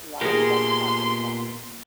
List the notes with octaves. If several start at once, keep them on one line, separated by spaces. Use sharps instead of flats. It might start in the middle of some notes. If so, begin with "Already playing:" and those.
A#2 B3 G4 G#4 A#4 C6